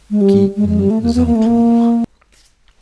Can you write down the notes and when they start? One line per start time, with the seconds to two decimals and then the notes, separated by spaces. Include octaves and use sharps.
0.11 G#3
0.21 G3
0.57 G#3
0.68 G#3
0.79 G3
0.90 A3
1.03 A#3
1.15 B3
1.26 A#3
1.36 A3
1.46 A#3